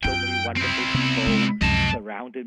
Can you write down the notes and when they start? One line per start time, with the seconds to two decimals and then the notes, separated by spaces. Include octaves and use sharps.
0.05 F#2 F4 G5
0.57 C4 E4
0.94 C3 B3
1.26 G#3
1.61 C#2 F#2 C3 F3 D#5 A5